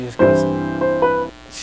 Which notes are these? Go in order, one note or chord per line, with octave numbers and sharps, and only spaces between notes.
G2 E3 G3 C4 E4 C5
C5
B4